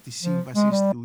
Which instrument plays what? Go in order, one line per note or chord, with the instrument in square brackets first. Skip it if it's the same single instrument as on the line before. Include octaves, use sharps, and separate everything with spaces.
[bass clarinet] F3
G#3
G3